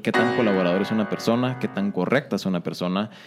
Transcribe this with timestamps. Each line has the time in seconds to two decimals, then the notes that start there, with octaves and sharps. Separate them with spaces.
0.14 G#1 F#4 A#6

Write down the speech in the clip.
qué tan colaborador es una persona, qué tan correcta es una persona,